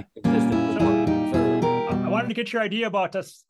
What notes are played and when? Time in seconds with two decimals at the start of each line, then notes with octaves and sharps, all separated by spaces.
0.24 A#2 G3 A#3 C#4
0.52 C#4 E4
0.79 A#2 G3 E4 G#4
1.07 D#4 G4
1.34 B2 G3 E4 G#4
1.62 G4 A#4
1.89 B2 G3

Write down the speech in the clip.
be consistent with So- what we observe. I wanted to get your idea about this.